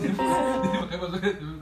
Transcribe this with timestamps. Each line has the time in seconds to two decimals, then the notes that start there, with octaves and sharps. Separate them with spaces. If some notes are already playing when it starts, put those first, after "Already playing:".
0.19 C4 A#5
0.46 C4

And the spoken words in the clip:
Jadi makanya masuknya